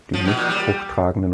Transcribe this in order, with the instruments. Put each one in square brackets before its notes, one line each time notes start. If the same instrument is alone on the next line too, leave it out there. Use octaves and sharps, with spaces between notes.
[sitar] F3
B2
A#2
G3